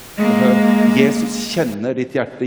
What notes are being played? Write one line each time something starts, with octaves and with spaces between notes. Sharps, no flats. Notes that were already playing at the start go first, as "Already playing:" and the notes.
G#3 A#3